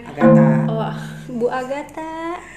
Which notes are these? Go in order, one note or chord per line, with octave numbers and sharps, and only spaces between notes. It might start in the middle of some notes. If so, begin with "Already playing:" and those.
D#3 A3 A#3 E4 C5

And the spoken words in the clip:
Agatha Oh, Bu Agatha.